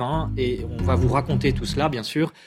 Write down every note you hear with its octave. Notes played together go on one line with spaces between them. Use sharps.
G#1
D#2
F2
B2
G3
E1
D#3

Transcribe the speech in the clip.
Hein, et on va vous raconter tout cela, bien sûr.